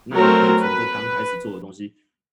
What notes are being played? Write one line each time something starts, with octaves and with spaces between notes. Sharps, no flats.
F#3 A3 C4 A#4
B4